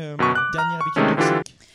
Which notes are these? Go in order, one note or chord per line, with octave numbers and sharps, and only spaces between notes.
F#2 B2 B4 C#6
D6 F#6
A#5 F6
C#6
C3 D#3 G#3 A3 C#4
D3 E3 D4 F4 G4 A4